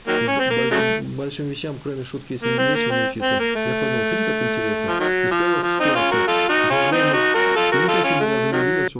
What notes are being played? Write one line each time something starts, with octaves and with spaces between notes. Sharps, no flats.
D#3 F#3 A#3
C#4
C4
A#3
C#3 F#3 A3
A#3
C4
A#3
C4
C4
A#3
A3
F3
D#3 F#3
F3
F3
C4 D#4
C#4 F4
F#4 A#4
F4 A4
D#4 F#4
C#4 F4
C4 D#4
D#4 F#4
F#4 A#4
F4 A4
F#4 A#4
F4 A4
C#4 F4
A3
D#3 F#3